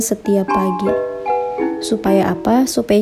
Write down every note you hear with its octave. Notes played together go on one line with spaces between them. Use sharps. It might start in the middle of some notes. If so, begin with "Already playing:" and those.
D#4
D4 G4 G#5 A#5 C6 C#6
G4 B4 D#5 E5
B4 F#5 G#5
C#4 D#4 E4 G#4
E4 F#4 D5 A#5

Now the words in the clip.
setiap pagi. Supaya apa? Supaya